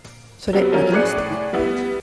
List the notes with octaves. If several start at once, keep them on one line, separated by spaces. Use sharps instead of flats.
F#3 G3 B3 C4
F3 F#3 C#4 A#4
A2 G#4 D5 F#6 C#7
G3 B3 E4